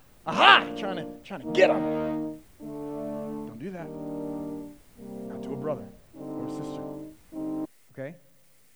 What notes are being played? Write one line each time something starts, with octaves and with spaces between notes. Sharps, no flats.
A2 F3 A#3 D4
D#3 A#3 D#4
D3 A3 D4
D#3 G3 A#3 D4
C3 G3 A#3
D3 G3 C4 D#4
D3 G3 C4 D#4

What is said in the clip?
Aha! Trying to, trying to get them. Don't do that. Not to a brother or a sister. Okay?